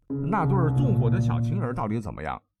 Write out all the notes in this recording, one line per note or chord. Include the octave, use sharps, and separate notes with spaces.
C#3
C2
A#2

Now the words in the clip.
那对纵火的小情人到底怎么样？